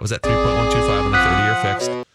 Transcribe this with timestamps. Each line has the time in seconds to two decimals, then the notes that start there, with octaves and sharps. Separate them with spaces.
0.24 A1 C4 G#4 D5 D6
1.13 F3 F#5 D#6 F#6 B6
1.79 B2 C#5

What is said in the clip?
was at 3.125 on a 30 year fixed.